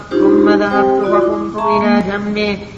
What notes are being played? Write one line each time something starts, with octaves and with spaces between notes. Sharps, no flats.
D4 D#4 F4 G4 C5
C4 G4 C5 G5
F4 F#4 D5 D#6
E4 D6
G#4 E5 A5 A#5 C#6
A#3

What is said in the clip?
ثم ذهبت فقمت إلى جنبه